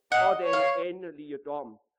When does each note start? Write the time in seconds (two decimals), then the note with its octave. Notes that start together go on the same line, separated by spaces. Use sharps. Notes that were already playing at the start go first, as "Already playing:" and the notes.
0.12 D#5 F#5
0.44 C#5
0.53 F5